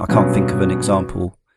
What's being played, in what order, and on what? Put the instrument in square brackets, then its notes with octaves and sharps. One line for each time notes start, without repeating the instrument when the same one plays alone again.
[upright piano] G2 B2 F#3 C#4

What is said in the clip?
I can't think of an example